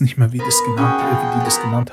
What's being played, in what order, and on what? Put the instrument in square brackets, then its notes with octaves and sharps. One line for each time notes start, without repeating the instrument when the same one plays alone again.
[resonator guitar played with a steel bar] B3 A#4 B4
[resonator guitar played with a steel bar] C#4 [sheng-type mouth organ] F#4 G#4 G5
[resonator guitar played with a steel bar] B2 F3
B3 A#4